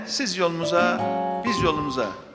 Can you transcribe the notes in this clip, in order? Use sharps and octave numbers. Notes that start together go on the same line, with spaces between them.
E4 D5
A#3 D4 F#4
F#3 G#3 C#4 F5 G#5
G4 C6